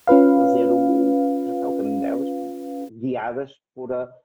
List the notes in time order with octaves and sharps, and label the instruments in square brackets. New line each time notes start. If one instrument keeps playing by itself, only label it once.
[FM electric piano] C#4 F4 B4 F5